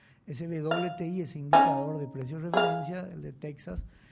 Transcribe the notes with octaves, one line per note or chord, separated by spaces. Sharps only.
F5
C#4 D#4 G#5
G#4 F5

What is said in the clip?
ese WTI, ese indicador de precio de referencia, el de Texas,